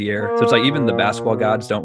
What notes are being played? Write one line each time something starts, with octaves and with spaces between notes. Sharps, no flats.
A#3
A#2
B2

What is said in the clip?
year. So it's like even the basketball gods don't